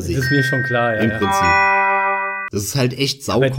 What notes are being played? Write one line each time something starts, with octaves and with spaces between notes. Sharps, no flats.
G6 A#6
G3 D6
F#6 B6 D#7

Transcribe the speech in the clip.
sehen. Das ist mir schon klar, ja. Im ja. Prinzip. Das ist halt echt saukompliziert.